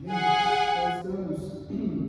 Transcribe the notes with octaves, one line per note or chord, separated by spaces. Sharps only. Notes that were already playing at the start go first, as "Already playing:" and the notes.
G#4 F#5 G#5